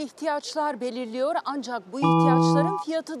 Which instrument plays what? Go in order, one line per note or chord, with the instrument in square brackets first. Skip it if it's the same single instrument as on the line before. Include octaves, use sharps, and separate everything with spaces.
[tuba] E3 [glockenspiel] G#5 B5 D6